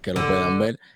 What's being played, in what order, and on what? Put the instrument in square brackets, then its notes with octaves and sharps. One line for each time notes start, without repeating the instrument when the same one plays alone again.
[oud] D3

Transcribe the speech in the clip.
que lo puedan ver.